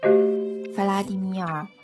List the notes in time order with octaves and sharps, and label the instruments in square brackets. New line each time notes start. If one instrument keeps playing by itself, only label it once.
[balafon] A3 F#4 G4 C5 D#5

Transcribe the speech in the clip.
弗拉迪米尔，